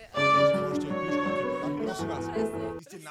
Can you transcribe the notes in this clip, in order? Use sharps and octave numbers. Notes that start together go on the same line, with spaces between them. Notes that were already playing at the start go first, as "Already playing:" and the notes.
C#3 D5
C#3
F#3
D4
F#3 C#5
D4
F#3
B3
D3
A3
E2
E2
A3
E2